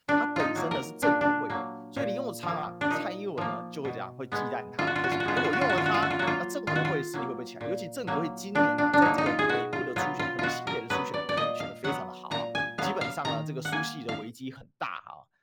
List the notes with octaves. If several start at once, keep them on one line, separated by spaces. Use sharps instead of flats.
A#2 D4
D#4 F4
F#3 A#3
A#4
A#2 D4
D4
F#3 A#3
A#2
F3
A#3
D4
A#2 D#4
F3 A#3
B2
G#3 B3
B2 F4
F#4
F4
F#4
F4
F#4
G#3 B3 F4
F#4
F4
F#4
F4
D#3 F#4
F4
F#4
F4
F#4
F4
F#3 A#3 F#4
F4
D#3 F4
F#4
F4
F#3 A#3
A#2
F#3 A#3
A#2 D4
D4
D4
F#3 A#3 D#4
D#4
F4
G#4
B2 F#4
F4
F#3 B3 F4
F4
B2 F4 F#4
A#4
F#3 B3 B4
D5
D5
A#2 D#5
F5
F#3 B3 F#5
A#2 A#5
G#5
F#3 B3 F5
F5
D#3 A#5
F#5
A#3 G#5
F5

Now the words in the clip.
他本身呢是正国会的，所以林右昌啊，蔡英文呢就会这样会忌惮他。为什么？因为我用了他，那正国会势力会不会起来？尤其正国会今年啊，在这个北部的初选，特别新北的初选呢，选得非常的好啊。基本上呢，这个苏系的危机很大啊。